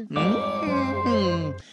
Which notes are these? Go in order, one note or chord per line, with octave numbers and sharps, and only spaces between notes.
F2 G#2 G3 D6
F#2 C5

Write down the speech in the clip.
Mm,